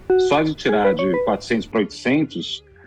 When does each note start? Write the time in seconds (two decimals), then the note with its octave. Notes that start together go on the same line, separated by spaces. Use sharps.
0.10 F#4
0.69 G#4
0.85 B4
0.99 C#5
1.14 B4